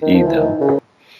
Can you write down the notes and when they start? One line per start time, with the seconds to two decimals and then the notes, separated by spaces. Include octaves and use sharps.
0.02 D#3
0.14 F3
0.26 E3
0.37 D#3
0.61 C#3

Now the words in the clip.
Eden